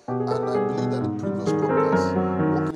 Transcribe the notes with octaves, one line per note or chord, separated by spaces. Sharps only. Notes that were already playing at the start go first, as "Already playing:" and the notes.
B2 G4
G#4
B3 A4
G4
G3 G#4
B2
G#2
G3
D#3 G#4
G#4
C4 A#4
A4
F#2 A#4
F#3
D#3